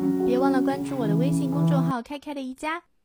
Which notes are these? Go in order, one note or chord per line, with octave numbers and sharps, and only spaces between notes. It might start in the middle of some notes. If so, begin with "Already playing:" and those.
Already playing: F#3 C#4 F#4
F#4
C#4
C#3
E3
C#3
E3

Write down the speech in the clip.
别忘了关注我的微信公众号“开开的一家”，